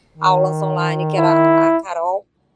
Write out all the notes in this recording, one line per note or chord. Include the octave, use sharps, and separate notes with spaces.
D#3
E4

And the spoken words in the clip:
aulas online, que era a Carol.